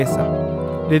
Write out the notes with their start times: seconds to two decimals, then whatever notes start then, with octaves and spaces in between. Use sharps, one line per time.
0.01 D#5
0.06 E2 D#3 F#3 E5
0.19 D#5
0.33 C#5
0.47 C#5
0.57 B4
0.68 C#5
0.77 A#4